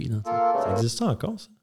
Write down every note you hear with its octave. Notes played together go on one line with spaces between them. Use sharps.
A#3 F4 A4
G2 C#3 A3
E2 G2 A#3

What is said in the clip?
Là. Ça existe ça encore, ça?